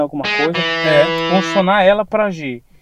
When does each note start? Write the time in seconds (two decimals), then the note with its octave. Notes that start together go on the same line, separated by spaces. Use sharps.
0.25 G#3
0.54 E3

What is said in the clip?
alguma coisa, é funcionar ela para agir,